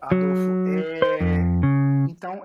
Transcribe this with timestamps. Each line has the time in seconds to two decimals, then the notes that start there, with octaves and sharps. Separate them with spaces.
0.12 F#3
1.02 C5
1.20 F2
1.63 C#3